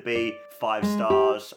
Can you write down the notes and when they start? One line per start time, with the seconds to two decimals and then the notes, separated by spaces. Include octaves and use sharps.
0.15 D5
0.82 G#3
1.10 G4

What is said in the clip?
be five stars.